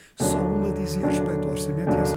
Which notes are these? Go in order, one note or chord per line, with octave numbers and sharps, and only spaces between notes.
D#2 D3 F#3 D4
D#2 D3 F#3 D4
D#2 D3 F#3 D4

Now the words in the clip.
só uma dizia respeito ao orçamento e essa